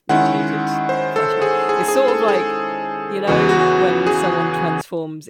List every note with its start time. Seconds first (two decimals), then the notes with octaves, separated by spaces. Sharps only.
0.09 D#3 G#3 C#4 E4 F#5
0.89 C5
1.16 A4
1.42 G#4
1.69 G#4
1.88 G#4
2.08 A4
2.28 G#4
3.27 E2 C#3 E3 F#4
3.49 F#4
4.07 G#4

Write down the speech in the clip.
mutated flesh man. It's sort of like. You know when someone transforms